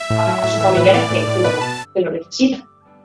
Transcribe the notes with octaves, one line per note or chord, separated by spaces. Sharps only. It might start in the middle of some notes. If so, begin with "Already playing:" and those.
Already playing: E5
A2
F#3
A2 E5
E3 E5
A2 B4
E3 D5
A2
A2
B2 B4
A5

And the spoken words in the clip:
a, sus familiares que, lo, que lo necesitan.